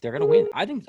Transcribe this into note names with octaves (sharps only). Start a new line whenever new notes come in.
G#4
A#4